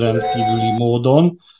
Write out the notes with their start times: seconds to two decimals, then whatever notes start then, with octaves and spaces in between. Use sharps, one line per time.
0.06 A4
0.13 C5
0.21 F#5